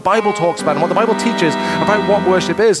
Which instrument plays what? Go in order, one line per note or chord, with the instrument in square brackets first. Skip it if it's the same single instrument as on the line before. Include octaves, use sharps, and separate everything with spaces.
[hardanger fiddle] G#3
[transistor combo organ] G3 B3 [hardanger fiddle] C#4 [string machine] D4 C#6 C7
[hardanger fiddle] D#4 E5 [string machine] D5 F5
[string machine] F2 E3 F3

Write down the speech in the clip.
Bible talks about and what the Bible teaches about what worship is.